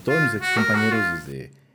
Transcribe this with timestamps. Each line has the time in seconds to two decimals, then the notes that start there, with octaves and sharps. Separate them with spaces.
0.09 F4
0.42 F#4
0.57 A#4
0.75 F#4
0.91 F4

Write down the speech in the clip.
todos mis excompañeros desde